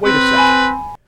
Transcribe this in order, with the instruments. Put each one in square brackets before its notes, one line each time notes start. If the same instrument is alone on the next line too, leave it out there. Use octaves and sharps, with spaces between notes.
[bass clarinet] C4 [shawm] B4
[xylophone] G#5 B5